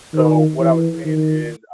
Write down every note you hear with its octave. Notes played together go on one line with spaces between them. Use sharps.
D#3
E3
D#3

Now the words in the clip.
So what I was saying is